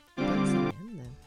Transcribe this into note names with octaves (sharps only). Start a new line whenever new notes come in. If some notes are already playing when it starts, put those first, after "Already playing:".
D3 G3 C4 F4 D6